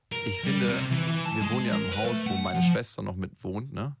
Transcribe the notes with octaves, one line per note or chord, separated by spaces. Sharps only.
A#4
G3
C3
E3
E3
A5
G#3
A#4
B4
A3
F#5
F3